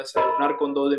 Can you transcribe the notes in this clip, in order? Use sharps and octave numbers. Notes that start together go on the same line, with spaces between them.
A#4 D#5 A#5 B5 E6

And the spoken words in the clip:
desayunar con dos de